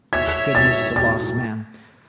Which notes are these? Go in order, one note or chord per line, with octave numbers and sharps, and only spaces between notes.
C#5 E5 G#6
A6
A6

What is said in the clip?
Good news to lost man.